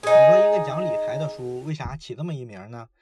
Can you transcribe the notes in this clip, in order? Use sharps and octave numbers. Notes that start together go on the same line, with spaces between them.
D#4 G#4